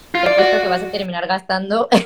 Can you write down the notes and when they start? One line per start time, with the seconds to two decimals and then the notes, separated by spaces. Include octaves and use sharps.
0.15 F4
0.26 D5
0.38 F#4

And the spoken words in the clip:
te apuesto que vas a terminar gastando